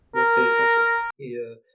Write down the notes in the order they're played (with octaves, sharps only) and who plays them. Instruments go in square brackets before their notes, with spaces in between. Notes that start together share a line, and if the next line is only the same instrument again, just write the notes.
[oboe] A#4